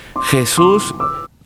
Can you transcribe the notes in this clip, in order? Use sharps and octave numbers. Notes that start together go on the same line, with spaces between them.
C6 D6
C6 D6
D6 E6